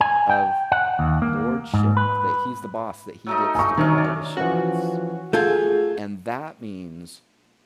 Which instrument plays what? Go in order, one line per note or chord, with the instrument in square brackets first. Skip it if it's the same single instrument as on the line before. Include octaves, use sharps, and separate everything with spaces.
[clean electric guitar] G#5
G5
F#5
D#2
A#3
G#2
B4
[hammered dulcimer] F#3 A3 D#4
[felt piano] G#5 C#6
[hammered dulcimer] C3 F#3 C#4 [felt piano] D#3
[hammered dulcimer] D5
[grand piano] E3 C#4 [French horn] F3 [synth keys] F#4
[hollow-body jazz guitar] A3 F4 A4 [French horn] G#4 [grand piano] G6 G#6